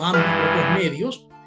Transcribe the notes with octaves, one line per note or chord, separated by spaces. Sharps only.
G2 E3 G#3 B4 F6